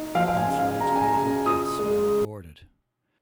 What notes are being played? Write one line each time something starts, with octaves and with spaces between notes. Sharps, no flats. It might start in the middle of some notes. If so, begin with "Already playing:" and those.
Already playing: D#4
F3 F5
F5
G#5
C#3
F5
C#3 A#5
G#5
A#5
C#3
F4 D#6
G#3